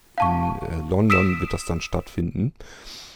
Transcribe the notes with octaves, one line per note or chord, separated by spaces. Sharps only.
F5 A5 C#6
D#6 E6 B6 D7 E7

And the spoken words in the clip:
In äh, London wird das dann stattfinden.